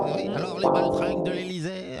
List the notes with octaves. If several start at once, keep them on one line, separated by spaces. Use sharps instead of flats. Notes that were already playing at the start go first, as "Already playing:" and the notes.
Already playing: B1 A#2 G3
G1 F2 C3 E3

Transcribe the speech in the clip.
Euh, oui. Mm. Alors, les baltringues de l'Élysée.